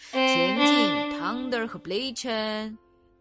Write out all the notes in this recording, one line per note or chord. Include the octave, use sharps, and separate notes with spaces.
C4
D4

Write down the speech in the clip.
前进！Thunder 和 Bleachen，